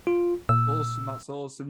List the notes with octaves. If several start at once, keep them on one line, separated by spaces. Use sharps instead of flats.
F4
A#2 E6